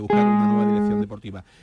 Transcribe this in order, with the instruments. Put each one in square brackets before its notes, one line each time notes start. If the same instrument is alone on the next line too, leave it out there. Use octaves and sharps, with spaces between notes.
[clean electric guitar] G#3 G#4